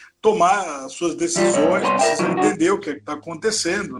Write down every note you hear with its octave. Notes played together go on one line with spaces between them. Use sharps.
E3 G3 F4
B1 G#2 C#5
C2 B3 C#4 A#5 C6
A#4 E5 G5
C3 E3 F#3
D#3 E3 F#4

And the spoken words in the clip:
tomar as suas decisões, precisam entender o que é está acontecendo.